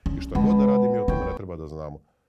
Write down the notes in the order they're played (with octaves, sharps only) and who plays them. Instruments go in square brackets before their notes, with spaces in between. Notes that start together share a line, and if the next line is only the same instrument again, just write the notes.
[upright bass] C#4
[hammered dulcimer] B2 [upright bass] G#3
[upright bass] C#4 [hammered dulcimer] C#5 G5